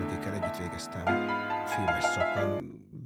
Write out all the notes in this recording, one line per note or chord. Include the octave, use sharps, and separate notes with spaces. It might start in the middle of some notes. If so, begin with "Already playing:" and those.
Already playing: E2 D3 A3 D4 E5
E5
G#2 G#3 B3 F4 F5
B5
A5
G#5
F5
F5
E5
F3 G#3 D5